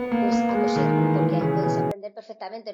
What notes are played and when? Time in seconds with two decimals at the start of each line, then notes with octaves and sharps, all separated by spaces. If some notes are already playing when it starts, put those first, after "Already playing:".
Already playing: B3
0.12 A#3
0.32 A#3
0.54 G#3
0.76 D#3
0.98 E3
1.19 E3
1.41 C#3
1.62 B2